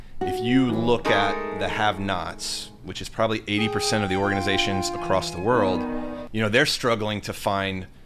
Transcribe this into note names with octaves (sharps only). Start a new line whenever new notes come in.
F#4
E3 F#3
G#3 A3 D#4 A4 A#4
G#4 G5
D4 F4
E3 G#5
D#3 B3 D5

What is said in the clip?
if you look at the have-nots, which is probably 80% of the organizations across the world, you know, they're struggling to find